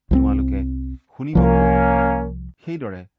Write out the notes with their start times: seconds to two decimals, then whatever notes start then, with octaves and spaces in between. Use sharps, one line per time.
0.11 C2 F3 C4
1.35 C2 F3 A#3 C#4